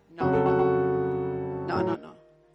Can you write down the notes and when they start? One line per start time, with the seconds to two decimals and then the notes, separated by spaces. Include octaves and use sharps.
0.20 F2 C#3 F#3 F#4
0.33 A4
0.46 F#4
0.59 F#4
1.75 A2 F#3